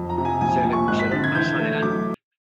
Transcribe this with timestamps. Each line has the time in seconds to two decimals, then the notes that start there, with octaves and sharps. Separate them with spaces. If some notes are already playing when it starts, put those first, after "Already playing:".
Already playing: F2
0.09 A#5
0.18 C3
0.25 G#5
0.41 A#1 G#5
0.56 G#5
0.64 A#1
0.73 C#6
0.88 G#1 F#6
0.99 B6
1.12 D3 A6
1.24 G#6
1.35 E3 G6
1.59 A3
1.82 F#3 D6